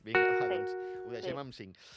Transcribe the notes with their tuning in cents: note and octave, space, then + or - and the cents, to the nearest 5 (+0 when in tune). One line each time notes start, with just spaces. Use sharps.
F#4 +0 A#4 +0